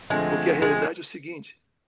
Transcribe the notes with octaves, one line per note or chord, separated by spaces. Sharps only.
D3 F3 G#3 A3 C4
G#3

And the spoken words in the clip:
Porque a realidade é o seguinte: